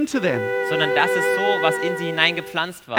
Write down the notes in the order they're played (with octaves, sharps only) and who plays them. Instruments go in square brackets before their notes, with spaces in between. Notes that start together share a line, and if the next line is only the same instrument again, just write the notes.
[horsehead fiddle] G4 B4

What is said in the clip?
into them. sondern das ist so, was in sie hineingepflanzt war.